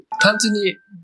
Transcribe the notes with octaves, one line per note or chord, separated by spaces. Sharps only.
A5
F#6
G6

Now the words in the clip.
単純に